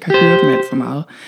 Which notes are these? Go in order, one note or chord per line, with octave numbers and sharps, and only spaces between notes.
G4 C5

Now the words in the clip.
kan høre dem alt for meget.